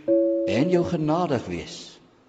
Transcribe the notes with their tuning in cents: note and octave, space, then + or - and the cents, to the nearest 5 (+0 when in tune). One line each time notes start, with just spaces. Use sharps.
E4 +30 C#5 +5